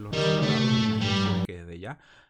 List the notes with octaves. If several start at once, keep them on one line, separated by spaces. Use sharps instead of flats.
D#3 G3
C3 A3
A2
G2 G3